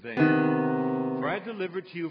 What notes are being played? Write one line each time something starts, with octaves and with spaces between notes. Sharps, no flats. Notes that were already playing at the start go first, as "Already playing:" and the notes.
C3 D#3 B3